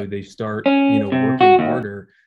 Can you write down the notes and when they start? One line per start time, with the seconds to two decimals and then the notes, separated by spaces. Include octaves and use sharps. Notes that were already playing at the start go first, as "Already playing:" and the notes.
0.66 C#4
1.12 C3
1.41 F#4
1.59 D#2